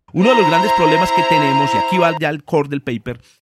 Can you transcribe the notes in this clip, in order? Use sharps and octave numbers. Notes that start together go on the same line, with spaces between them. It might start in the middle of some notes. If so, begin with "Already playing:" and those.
E4 C5 A#5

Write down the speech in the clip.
Uno de los grandes problemas que tenemos, y aquí va ya el core del paper,